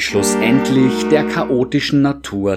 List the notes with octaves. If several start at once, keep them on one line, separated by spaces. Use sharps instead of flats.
G3 A#3 D4 G4 A#4
A3 D#4 F#4 A#4